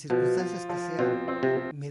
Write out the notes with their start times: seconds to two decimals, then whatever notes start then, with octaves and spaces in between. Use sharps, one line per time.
0.10 B2 F3
0.39 F4
0.69 F3
0.99 B2 C4
1.28 C4
1.43 C3